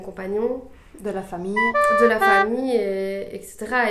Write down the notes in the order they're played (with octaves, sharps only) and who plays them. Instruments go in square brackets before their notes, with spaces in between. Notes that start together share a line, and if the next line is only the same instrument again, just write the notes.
[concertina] B5
D5
G4